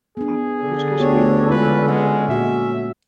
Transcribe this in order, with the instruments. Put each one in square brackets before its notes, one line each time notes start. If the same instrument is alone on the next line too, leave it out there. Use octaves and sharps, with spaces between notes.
[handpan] B3 D4 [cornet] G#4
[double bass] D3
[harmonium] D2 D4 C#5 [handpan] B3 F#4 G4
[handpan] G#3 E4 F4 [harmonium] C#4 [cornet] B4
[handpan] G3 F#5 [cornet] G#3
[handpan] A#2 F#4 [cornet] E5